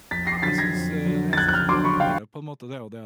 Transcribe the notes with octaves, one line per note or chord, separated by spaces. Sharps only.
F2 A6 B6
A#6 C7
D3 F#3 A6 B6
G#6 A#6
F2
D3 F#3
A6
F2 F#6 G#6
F#6
F6 G6
D3 F#3 C6 D6
B5 C#6
F5 G5